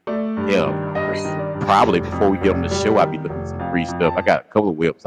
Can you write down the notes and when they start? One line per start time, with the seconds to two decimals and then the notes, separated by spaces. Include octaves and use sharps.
0.07 A3 D5
0.37 G2
0.66 D#3
0.95 G2 D#5
1.25 D#3
1.39 D5
1.54 G2
1.83 F1
2.12 F2
2.41 F1
2.71 G3
3.00 D#3
3.29 F1
3.59 F2 F5
3.88 F2
4.03 A5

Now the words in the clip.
Hell, probably before we get on the show, I'll be looking at some free stuff. I got a couple of whips.